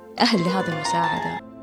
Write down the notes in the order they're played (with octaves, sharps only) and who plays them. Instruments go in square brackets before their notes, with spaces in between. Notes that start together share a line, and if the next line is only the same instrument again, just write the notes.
[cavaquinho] E5
C5
B4
D5
F4
A#5
A5
G#4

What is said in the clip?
أهل لهذه المساعدة.